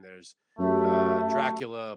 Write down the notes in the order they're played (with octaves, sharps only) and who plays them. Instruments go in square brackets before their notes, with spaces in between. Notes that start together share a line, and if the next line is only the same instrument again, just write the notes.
[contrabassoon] F#2 [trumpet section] A3 [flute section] F#4 G4 E5